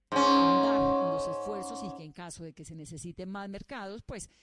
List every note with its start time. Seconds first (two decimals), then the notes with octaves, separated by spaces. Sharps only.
0.12 G#2 C#4